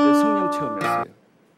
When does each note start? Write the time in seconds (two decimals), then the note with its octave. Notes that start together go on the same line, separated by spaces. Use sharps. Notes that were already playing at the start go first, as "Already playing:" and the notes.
Already playing: D4
0.81 A#2 F3